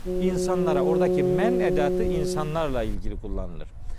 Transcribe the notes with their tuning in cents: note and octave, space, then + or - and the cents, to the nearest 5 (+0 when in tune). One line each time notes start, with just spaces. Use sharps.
F#3 -30